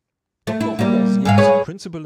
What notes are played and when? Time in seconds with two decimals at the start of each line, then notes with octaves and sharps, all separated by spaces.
0.47 A3
0.61 E4
0.79 G3 A#3
1.25 G#2 G#3 F5
1.38 G#4 B4 C#5